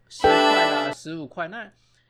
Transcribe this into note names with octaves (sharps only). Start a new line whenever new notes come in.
D4 G4 A4 B4 E5 G5 A5 B5